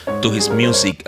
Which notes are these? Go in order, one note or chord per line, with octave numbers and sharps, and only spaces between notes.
G#2 C#5
G3
G#4
G3 A#4
G2 C5
C#5